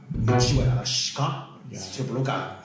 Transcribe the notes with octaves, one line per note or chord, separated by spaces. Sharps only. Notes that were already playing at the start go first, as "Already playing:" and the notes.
A2
B2
A2
B2